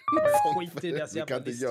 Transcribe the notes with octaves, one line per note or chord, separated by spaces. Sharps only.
D6
D#5
D5
G#5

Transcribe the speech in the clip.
Jag skiter i deras Vi jävla inte listor.